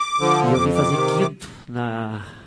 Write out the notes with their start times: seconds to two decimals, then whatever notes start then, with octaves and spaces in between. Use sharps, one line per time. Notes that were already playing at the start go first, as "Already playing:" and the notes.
Already playing: D6
0.19 D3 F3
0.54 F2 D6
0.75 D6
0.90 C3 D#3
1.21 D6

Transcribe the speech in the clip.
E eu vim fazer quinto na